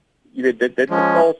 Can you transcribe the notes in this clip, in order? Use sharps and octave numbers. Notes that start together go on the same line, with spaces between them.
F3 G#3 C#4